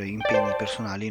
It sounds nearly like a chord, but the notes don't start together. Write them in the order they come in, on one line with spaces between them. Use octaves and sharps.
G5 D5 A5 C5